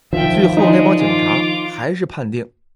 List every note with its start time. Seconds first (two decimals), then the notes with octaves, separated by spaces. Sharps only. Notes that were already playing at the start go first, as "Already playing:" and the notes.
0.13 D#3 F3 E5 G5
0.57 G#3 D4 D#4
0.98 F4 D6